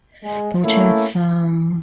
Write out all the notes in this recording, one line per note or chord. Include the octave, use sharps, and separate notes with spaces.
G#3
A3 A#3 C#4 E4